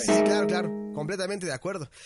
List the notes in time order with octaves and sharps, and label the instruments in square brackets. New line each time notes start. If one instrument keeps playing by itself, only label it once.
[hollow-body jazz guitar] G#3 D#4 G#4 A#4 E5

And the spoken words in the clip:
sí, sí, claro, claro. Completamente de acuerdo.